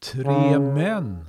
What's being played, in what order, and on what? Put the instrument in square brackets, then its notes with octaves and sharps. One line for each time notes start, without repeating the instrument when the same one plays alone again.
[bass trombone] C#3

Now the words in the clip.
tre män